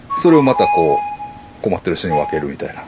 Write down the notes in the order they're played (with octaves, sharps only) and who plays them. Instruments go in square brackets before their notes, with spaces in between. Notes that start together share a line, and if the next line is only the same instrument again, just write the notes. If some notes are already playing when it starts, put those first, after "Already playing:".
[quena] C#6
A5
B5
G#5
G#5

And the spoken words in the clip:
それをまたこう困ってる人に分けるみたいな。